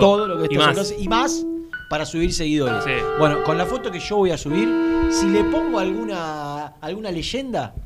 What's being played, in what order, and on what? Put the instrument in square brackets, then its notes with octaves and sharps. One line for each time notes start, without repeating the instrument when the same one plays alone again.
[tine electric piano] E6
G#4
E4
F#6
[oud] D3 [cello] G4 [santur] F5 F#5
[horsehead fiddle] E4 A#4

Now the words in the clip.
todo, lo que esté Y a su más. alcance y más para subir seguidores. Sí. Bueno, con la foto que yo voy a subir, si le pongo alguna alguna leyenda